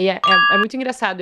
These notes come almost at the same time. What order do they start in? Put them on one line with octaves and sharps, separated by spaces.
D6 F7 G#6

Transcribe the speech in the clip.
E é, é- é muito engraçado.